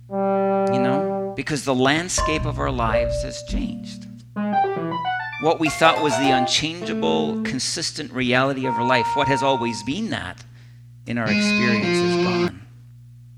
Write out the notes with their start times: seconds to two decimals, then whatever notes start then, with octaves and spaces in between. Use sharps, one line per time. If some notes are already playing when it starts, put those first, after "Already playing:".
0.12 G3
2.18 E2 D#5 B5 C6
2.36 F#1 B1
2.89 A#4 D5
3.49 G3 A#3
4.36 G#3
4.53 G5
4.64 G4
4.76 E3
4.91 B5
5.05 F#5
5.20 A5
5.33 D6
5.66 F5 C#6
5.82 C5 D#5 F#5
5.96 A5 D#6
6.09 A#4 E5 F#5
6.24 F4 G4 D#5
6.82 A3
8.64 A#4
11.27 G#3
11.83 F3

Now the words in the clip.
You know? Because the landscape of our lives has changed. what we thought was the unchangeable, consistent reality of our life, what has always been that in our experience, is gone.